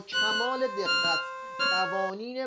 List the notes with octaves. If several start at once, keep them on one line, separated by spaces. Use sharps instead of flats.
C5 F#6
F6
C#5 F6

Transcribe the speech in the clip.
کمال دقت قوانین